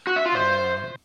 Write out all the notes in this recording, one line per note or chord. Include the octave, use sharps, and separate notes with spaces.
F#4
E5
F4
C5